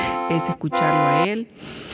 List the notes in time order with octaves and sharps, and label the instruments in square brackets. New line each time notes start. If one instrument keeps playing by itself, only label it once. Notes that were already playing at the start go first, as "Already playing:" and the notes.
Already playing: [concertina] C4 F4 A4
C4 F4 B4 F5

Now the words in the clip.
es escucharlo a Él,